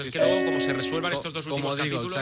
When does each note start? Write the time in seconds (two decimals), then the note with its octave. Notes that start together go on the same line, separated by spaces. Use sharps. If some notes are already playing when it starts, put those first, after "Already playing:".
0.19 C#4 F#4 C5 D5 D#5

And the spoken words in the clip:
sí, es que sí. luego, como se resuelvan estos dos Co- últimos Como digo, capítulos.